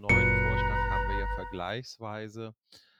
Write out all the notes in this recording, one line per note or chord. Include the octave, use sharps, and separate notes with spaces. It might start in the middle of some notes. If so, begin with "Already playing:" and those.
G1 F#2 A#2 B4 A#5 C#7